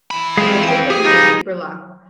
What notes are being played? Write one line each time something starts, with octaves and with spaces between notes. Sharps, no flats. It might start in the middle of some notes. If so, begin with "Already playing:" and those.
E3 B5
G#3 C4 F4 G#4 F5
G5
G4 G#4
D#4 F4 B4